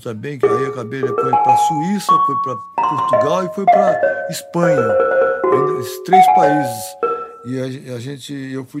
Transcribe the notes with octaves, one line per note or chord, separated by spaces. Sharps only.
G#4
G#4
A#4
G#5
G#5
C#6
A#5
C6
C6
D#5
F5
D#5
D#5
C#5
C5
A#4
C5
A#4
C5
A#4
F#4
G#4
F#5
G#5
C#5
A#4